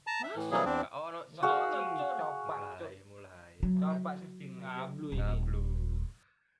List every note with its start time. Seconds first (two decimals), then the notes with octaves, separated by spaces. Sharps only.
0.07 A5 A#5
0.24 E5
0.36 A2 E3
0.51 C3 E3 F#3 G3 A#3 G#4
0.65 E2 C4 D4
1.43 F#4 G#4 F5
3.63 F#3
5.12 D#1